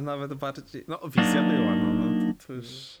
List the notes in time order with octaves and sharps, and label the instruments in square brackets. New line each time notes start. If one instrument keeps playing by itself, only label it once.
[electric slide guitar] F#3 A#3 D4 D#4